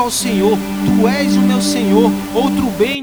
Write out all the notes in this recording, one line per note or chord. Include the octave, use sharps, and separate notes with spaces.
G3 D4